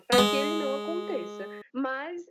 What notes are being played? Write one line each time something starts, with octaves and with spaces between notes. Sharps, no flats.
B3
G#3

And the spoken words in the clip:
para que ele não aconteça. Mas